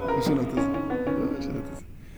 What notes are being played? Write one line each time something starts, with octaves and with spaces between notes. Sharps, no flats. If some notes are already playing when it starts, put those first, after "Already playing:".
Already playing: F#2 B4
C#3 A#4
F2
C#3
G#2 C#4
D#3 C#4
F2 B3
D#3 C#4
F2
C#3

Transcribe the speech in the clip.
לשנות את זה. אתה לא יכול לשנות את זה.